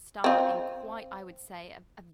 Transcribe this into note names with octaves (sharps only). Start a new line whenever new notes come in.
C4 F4